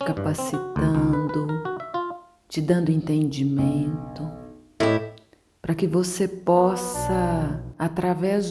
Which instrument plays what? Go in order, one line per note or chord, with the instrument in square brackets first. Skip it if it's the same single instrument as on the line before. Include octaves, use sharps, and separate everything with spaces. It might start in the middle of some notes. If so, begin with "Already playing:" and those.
[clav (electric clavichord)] C#4
G2
C4
F#4
D2
C#2
B4
B4
A#4
F#4
E5
F4
[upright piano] B1
[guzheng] A2 [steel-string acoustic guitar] E4 G4 [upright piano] D#5
[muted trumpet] B3
[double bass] B1 [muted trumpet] D4